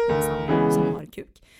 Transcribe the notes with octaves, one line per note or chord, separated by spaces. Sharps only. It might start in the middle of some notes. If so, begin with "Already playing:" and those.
Already playing: A#4
D2
C#3 E3 G#3 B3